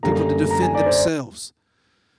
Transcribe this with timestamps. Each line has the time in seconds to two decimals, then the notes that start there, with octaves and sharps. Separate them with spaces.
0.03 F#2 D3 G3 A#3 A#5
0.50 A#5
0.62 G#5
0.75 D5
0.86 C5